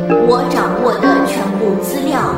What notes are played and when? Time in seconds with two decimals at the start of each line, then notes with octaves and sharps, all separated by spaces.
0.10 D4 A#4
1.03 C#4 C5